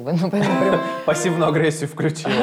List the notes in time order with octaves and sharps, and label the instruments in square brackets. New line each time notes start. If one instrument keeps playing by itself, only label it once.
[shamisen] C4 B4 [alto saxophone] E4 [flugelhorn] C5
[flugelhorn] A#3 [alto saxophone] F4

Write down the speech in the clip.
бы, ну, напрямую. Пассивную агрессию включила.